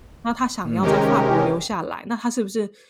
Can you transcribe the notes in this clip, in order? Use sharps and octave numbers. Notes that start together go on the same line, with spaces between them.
C3 D#3 G#3 C#4 G4 A#4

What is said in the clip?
那他想要嗯在法国留下来，那他是不是